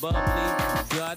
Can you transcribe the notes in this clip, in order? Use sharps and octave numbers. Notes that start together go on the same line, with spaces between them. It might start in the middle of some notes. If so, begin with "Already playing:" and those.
C4 D4 D#4 F4 C#5 D5